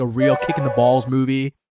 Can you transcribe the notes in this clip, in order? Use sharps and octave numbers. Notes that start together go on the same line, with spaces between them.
D5
F#5
B4
G#5
C#5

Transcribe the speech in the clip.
a real kick in the balls movie.